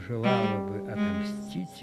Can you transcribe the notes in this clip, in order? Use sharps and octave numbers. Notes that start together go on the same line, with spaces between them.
G3
G#3